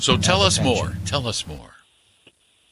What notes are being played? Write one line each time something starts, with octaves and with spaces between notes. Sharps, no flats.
F2 G#2 E3 G3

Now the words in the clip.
So tell us pension. more. Tell us more.